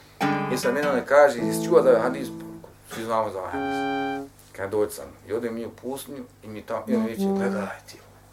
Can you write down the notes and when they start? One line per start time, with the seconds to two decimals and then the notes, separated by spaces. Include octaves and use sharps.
0.21 D3 G3 G#3 C#4 G5
0.63 G3
0.82 F#3 B3
1.38 E3 A3
3.53 C#3 G5
6.87 A3
7.16 G3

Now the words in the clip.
I sad mene kaže, jesi čuva da je hadis, svi znamo za ovaj hadis. Kad dođe sam, i odem mi u pustinju, i mi tamo, i on mi reče, gledaj ti.